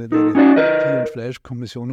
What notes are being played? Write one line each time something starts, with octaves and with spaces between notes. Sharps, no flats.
D#4 A4
C#4 D#4 F#4 C5 D5
A#4 B4 D#5